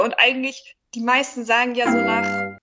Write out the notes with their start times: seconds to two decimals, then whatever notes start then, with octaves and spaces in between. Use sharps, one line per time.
1.85 G2 A#3 C4 E4 F5